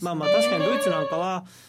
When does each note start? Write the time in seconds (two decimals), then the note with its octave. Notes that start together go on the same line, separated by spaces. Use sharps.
0.24 D5
0.61 C#5